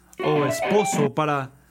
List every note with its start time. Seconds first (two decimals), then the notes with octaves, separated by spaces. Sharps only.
0.20 F#4 F5
0.36 B2 D3 D5
0.48 E5
0.62 G4 A4 C5 D5 D#5 F#5
0.79 G5
0.92 A#2 E3 G3 G#3 A#3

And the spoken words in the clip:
o esposo para